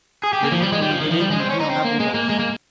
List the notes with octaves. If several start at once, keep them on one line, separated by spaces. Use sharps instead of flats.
G#4
G4
A#3
F3
G3
G#3
G3
F3
D#3
F3
G3
G#3
C4
C#4
D#4
C4
A#3
G#3
A#3
G#3
A#3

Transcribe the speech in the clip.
Il est venu pour nous donner une vie en abondance